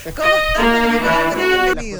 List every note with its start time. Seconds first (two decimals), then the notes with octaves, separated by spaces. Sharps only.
0.23 D#5
0.58 A#3
1.04 E3
1.38 F#4